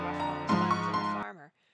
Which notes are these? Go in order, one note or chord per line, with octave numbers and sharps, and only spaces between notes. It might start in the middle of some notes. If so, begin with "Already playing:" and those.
Already playing: F2 D3 F3
A#5
G#2 F3 C6
C#6
C6